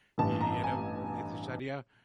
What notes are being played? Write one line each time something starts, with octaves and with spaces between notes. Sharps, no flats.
A1 G2 E3 A5
A#5
G#5